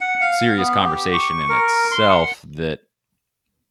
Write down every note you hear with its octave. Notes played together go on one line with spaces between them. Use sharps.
F#5
F5
B3
G4
C#6
A#4
C6
F#5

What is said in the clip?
serious conversation in itself that